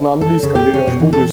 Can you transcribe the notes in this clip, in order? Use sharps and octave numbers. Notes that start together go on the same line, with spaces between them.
A4
C#3
G4
C#4
B2
E3
A4